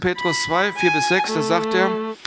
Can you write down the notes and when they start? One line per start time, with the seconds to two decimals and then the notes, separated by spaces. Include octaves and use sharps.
0.17 B5
0.77 G#5
1.27 A3